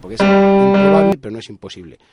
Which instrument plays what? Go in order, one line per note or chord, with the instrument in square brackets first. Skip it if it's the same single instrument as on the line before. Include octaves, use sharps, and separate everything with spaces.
[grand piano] G3
G3